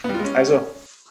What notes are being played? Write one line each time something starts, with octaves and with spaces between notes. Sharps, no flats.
B3
G3
F4
G#3
C#4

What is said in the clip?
Also